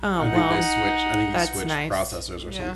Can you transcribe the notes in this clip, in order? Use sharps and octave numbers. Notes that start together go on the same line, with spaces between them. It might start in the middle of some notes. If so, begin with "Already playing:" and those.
D#4 F#5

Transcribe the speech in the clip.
oh I think well they switched. I think he switched nice. processors or Yeah.